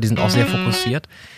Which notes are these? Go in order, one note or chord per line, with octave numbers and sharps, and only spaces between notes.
F#3
C#4
F#3
F#4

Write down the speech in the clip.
Die sind auch sehr fokussiert.